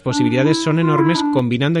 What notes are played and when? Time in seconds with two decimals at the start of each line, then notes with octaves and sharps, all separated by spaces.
0.09 D4
0.27 D4
0.45 E4
0.80 F4
0.98 E4
1.15 D4